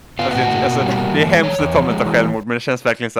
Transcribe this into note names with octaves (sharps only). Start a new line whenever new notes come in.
B3 F4
F4
A2 F#4
A#3
B2
G3
A#3
E3
G#3
E3 C#5
E2
F3
G#3
E3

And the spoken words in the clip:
Alltså, jag, alltså, det är hemskt när Tommen tar självmord, men det känns verkligen så